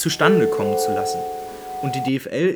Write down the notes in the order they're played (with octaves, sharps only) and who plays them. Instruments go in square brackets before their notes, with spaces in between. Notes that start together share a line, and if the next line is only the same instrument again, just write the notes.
[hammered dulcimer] B2
[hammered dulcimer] A3 D4 G#5 [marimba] A4
[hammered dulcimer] G3 G#3 F#4 [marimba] C5
[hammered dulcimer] B3 D5 B5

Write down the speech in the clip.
zustande kommen zu lassen. Und die DFL